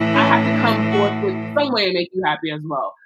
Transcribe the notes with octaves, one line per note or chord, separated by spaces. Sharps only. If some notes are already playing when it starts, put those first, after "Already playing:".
Already playing: A2 E3
C#4
D4
F#4